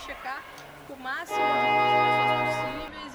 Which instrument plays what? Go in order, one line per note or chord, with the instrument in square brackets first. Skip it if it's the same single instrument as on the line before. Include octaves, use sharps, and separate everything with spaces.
[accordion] B2 D#4 [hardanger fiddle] G#4